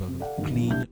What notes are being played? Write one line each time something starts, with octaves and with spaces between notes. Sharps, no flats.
C3
A4 D5 F5 F#5
G1 G2 D#3 G3
B1 F2 A#2
C2 D4 E5 G6